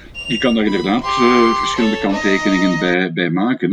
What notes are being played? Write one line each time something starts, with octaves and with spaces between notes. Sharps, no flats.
F7
B5
G4 C6
A4 C#5
D#4 D#5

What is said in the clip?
Je kan daar inderdaad uh, verschillende kanttekeningen bij, bij maken.